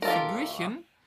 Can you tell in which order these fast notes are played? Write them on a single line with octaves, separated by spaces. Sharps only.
A#4 A4 F4 G4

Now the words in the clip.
Figürchen.